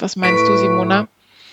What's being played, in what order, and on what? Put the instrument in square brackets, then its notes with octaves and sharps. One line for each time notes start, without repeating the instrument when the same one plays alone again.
[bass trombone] A2 [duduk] B4 [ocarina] C#6 [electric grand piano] B6 D7